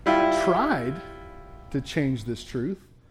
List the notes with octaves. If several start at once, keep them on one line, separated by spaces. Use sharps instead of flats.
G3 E4 F4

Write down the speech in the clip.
tried to change this truth,